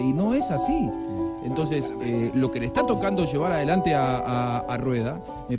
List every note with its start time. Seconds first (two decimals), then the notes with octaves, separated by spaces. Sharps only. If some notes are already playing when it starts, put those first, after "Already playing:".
Already playing: G3 E4 D5
0.17 E5
0.24 C#4
0.40 F#5
0.56 E4
0.63 G5
0.87 C#4 A5
1.18 E4
1.50 G3
1.81 G3
2.13 C#4
2.45 E4
2.75 B3 B5
3.00 G5
3.08 D4
3.23 C#5
3.40 G3
3.71 G3 F#5
3.94 D5
4.01 B3 E5
4.33 D4 C#5
4.65 D4
4.97 A3
5.28 D4